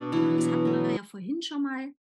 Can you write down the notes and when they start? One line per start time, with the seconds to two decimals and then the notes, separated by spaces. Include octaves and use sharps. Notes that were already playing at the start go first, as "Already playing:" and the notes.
Already playing: B2 D4
0.12 E3 F#3 B3 E4
0.38 B2
0.65 F#3 B3